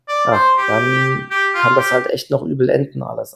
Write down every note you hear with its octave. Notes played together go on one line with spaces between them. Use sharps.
D5
C5
G4
G4
F4
G4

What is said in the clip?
ja, dann kann das halt echt noch übel enden alles.